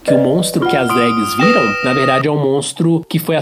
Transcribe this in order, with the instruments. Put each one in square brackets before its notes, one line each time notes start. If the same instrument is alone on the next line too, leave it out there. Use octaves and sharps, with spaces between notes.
[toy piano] B4 D5 D#5
[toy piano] F4 F#5 [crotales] F6
[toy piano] C6 [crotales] D#6 D7
[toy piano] B4 G5 [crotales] D#6 A#6 E7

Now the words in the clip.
Que o monstro que as drags viram, na verdade, é um monstro que foi a